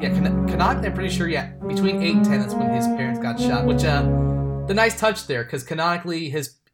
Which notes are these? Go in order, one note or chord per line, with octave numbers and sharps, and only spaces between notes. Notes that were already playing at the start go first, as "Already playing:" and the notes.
Already playing: C#2 C#3 F#3
G3
G#3
A#3
C#2 C#3 B3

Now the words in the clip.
Yeah, can- canonically, I'm pretty sure. Yeah, between eight and ten, that's when his parents got shot. Which uh, the nice touch there, because canonically, his